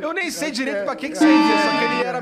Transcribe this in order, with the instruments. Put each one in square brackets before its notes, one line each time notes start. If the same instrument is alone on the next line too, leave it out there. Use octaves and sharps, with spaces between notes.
[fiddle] A3 D4 [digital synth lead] D#4
[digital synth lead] A6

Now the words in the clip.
Eu nem sei direito que é. pra que, que servia, que é, só que ele era é.